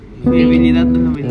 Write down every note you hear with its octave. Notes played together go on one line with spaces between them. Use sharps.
D2 B3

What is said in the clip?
Fiabilidad no es lo mismo.